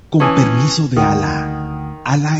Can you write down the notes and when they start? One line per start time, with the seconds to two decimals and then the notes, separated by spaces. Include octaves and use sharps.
0.20 E3 C#4 B4 A5 D#6
0.97 D2 D#3 F#5 G5 D#6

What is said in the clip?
con permiso de Alá. Alá